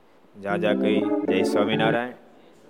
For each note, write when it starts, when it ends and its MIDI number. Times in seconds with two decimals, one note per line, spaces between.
0.50 0.68 53
0.69 0.99 55
0.69 0.99 60
0.69 0.99 64
1.01 1.25 62
1.01 1.25 63
1.01 1.25 68
1.28 1.68 57
1.28 1.68 61
1.28 1.68 62
1.28 1.68 65
1.28 1.68 66
1.28 1.68 69
1.72 1.95 50
1.72 1.95 52
1.72 1.95 67
1.72 1.95 69
1.72 1.95 78
1.72 1.95 80